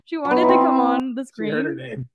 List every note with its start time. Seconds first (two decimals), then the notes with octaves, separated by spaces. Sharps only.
0.25 F#3
0.31 B3
0.37 D#4
0.43 E4
0.49 C4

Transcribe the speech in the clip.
She wanted to come on the She heard her screen.